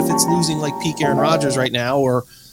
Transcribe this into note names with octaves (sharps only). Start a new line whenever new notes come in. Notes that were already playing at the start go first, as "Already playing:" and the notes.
Already playing: E3 G3 A#3 C#4 F4 G5 A#5
A5 C#6
G5 A#5
D3 A3 D4 F4 F5 A5
E5 G5
C#5
C#5